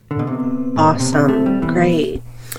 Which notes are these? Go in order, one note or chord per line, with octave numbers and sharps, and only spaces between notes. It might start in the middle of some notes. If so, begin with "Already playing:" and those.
D3
B2
C3 B3
A2
B2
C3 C4
D3
A3
G3
E3 B3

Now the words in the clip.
Awesome. Great.